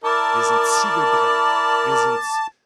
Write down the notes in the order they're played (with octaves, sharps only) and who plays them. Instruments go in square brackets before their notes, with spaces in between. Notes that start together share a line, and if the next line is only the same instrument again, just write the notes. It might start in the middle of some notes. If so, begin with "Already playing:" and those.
[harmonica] E4 D5 [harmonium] A#4 [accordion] A5 [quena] D6